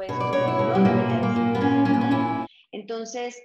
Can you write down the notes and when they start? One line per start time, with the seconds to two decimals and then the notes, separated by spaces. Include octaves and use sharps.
0.09 B2 C#5
0.20 D5
0.33 B2 C#5
0.47 E4
0.59 B2
0.75 G3
0.85 A#2 A#3
1.10 A#2
1.23 A#3
1.36 A#2
1.55 B3
1.61 A#2 C#4
1.85 A#2 C#4
1.94 B3
2.01 C#4
2.11 A#2 E4